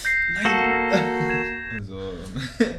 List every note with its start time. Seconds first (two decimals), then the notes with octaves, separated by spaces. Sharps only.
0.05 G6 A#6 C7
0.45 A#3 F#4 A4 A#6
1.29 G#6 E7